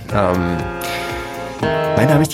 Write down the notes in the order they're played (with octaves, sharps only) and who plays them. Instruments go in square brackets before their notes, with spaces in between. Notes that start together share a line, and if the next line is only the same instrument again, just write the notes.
[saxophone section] C#3 F3
[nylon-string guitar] D#3 [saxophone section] G#3 A3 E5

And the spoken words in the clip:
Ähm, mein Name ist